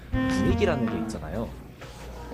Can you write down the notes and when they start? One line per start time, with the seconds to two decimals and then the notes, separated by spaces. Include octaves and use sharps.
0.13 A2 C4
0.31 G2
0.50 F2 A#3
0.68 G2
0.87 A2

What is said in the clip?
분위기라는 게 있잖아요.